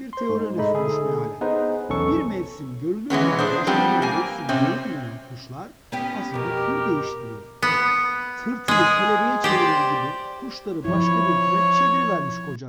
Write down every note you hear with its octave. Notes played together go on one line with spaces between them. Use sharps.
C5 C6
G#2
G#3 A3 D#4 B5
D3 G#4 A4
B3 D#4 G#4 B4 C5
B1 E2 C#4 A4 C#6
E3 G#3 B3 C#4
D4 G#4 C5
F3 G3 B3 C4 G4
A#3 G#5
C3 C4 C#4
B3 C#4 G4
F2 B2 G4 A#4
B3
G#3 G#4
G4 C5 D5
F3 E4 C#5